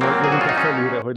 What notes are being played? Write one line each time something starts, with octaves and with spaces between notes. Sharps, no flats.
A#2 F#3 A#3 C4
G#4
F#4
F4
D#4
C#4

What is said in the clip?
vagy, vagy inkább felülre, hogy